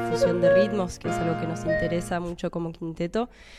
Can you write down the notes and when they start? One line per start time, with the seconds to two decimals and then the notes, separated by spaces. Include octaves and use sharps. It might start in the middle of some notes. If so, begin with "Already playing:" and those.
Already playing: A#2 A#3 F4
0.10 A#4
0.21 C#5
0.26 A#4
0.42 C#5
1.04 A#2 G#3 F4
1.67 D#5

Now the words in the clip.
fusión de ritmos, que es algo que nos interesa mucho como quinteto.